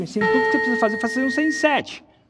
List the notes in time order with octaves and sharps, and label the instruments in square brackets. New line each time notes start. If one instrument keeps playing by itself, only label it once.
[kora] A4 [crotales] A#6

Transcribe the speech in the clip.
Eu ensino tudo que você precisa fazer fazer um 6 em 7.